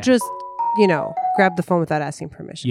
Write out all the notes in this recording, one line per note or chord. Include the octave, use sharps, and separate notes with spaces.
F#4 A#4 C#5 B5
A#5
E5
F#5
G#5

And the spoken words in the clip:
just, you know, grab the phone without asking permission.